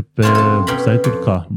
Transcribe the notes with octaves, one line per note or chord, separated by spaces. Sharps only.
F#2 C3 C4 F4 C#5 A5
A4 A5
B2 C#4 G5 A#5 B5
F2